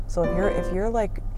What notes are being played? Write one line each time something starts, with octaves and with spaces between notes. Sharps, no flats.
A2 G3 B3 F4 D5
C5